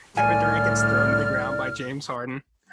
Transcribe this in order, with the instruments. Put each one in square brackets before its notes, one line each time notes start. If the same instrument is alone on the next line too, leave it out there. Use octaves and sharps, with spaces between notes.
[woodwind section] C2 F6 [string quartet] A2 D3 [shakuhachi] D5 [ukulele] G#5